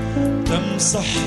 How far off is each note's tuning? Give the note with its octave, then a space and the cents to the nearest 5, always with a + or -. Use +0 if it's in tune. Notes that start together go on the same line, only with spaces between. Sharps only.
C#4 +15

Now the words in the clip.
تمسح